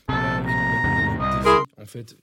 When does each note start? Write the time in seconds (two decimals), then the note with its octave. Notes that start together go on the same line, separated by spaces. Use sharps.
0.09 A#1 C3 A4
0.47 A#5
0.84 E2 G#2 C3
1.20 C2 D#5
1.45 E4 G#4 A#4 C6